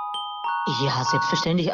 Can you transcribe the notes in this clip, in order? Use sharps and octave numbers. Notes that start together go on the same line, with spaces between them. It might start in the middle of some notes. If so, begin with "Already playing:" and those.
Already playing: G#5 B5 D#6
G7
A#5 C#6 F#6
A#5 C#6 F#6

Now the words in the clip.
Ja, selbstverständlich.